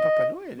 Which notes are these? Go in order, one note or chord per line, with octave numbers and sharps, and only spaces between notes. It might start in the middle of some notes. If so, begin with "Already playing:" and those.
Already playing: D#5